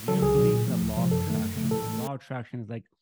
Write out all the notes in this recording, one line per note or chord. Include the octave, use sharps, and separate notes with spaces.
C#3 F#3 A4
C2 G#4
B2 F#3
A#2
F3 A3
C#2
C3 F3 G#3
F#2 A4
D#3 F#3 A3
F#2
C#3 F3 A3
A2 A4
E3 A3